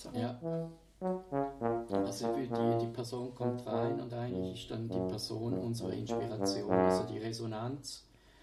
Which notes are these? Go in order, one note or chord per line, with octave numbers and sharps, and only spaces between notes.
B3
E3
F#3
C#3
A#2
G2
A#2
A#2
B2
A#2
F#2
F#2
F#2
F#2
A#2
G2
F#2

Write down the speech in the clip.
So. Ja. ja. Also die, die Person kommt rein und eigentlich ist dann die Person unsere Inspiration, also die Resonanz